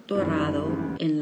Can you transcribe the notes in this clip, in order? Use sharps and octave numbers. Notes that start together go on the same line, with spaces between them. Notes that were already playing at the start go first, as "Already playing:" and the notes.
F#1 F#2 D#3 G3
D2 C#3 E3 G#3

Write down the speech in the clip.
dorado en